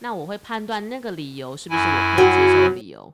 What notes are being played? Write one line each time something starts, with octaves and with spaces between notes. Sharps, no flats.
F#2 E4 G#5
F#3